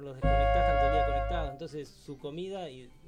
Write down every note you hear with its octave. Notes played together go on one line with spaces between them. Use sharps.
G#1 C#5 F5